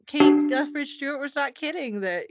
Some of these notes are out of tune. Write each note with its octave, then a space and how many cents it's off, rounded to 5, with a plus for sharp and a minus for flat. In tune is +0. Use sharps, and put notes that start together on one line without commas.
D4 +0 F#4 +45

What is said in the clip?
Kate Lethbridge Stewart was not kidding that